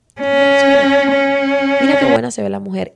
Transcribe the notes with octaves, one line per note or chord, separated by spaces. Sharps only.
C#4
C#4